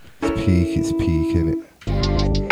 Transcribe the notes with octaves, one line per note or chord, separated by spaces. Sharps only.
C#4 E4 A4 A#4 C#5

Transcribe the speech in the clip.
It's peak. It's peak, innit?